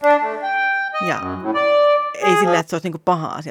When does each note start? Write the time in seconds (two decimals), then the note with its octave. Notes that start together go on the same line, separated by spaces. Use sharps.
0.02 D4
0.21 A3
0.43 G5
0.94 D#5
1.17 F#2
1.41 A2
1.54 D5
2.22 G#4
2.43 F3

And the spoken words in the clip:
Ja ei sillä, että se olisi niin kuin paha asia.